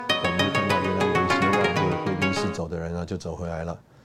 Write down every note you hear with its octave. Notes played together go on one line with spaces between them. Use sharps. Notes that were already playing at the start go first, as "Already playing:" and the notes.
Already playing: A#3 B3
F#3 D#5
F#3 C#5
C#3 D#5
D#4 C#5
G#3 B4
D#4
B2 G#4
F#3 F#4
C#4 F4
B2 F#4
G#4
A#3 A#4
D#3 B4
D#3
A#3
C#4 C#5
G#3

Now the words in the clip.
我们就看到，原来有一些往这个贵宾室走的人呢，就走回来了。